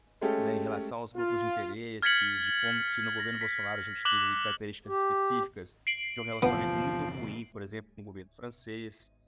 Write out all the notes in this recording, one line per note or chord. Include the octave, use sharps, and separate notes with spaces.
G#3 A3 C#4 G4 A4
F4
F6 G#6 A6 B6 C#7 F#7
A#6
B6
D6 F#6 F#7 G7
G4
C7 D7 F#7
G1 E2 C3 F3 B3